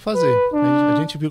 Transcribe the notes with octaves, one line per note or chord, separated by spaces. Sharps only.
B4
D4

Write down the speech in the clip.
fazer. A gente, a gente viu